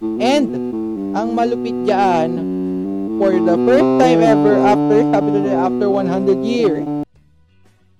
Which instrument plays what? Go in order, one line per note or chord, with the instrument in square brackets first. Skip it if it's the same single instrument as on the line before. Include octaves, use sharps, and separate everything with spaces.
[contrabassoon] A2
B2
A2
B2
A2
G2
A2
B2
F#2
G2
A2
A2
B2
C3
E3
D3
C3
D3
D3
C3
B2
C3
E3
D3
D3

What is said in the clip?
And, ang malupit dyan, for the first time ever after, sabi nila, after 100 years,